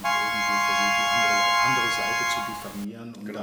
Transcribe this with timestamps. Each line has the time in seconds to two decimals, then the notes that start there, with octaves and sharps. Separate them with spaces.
0.04 F5 G#5 C6 C#6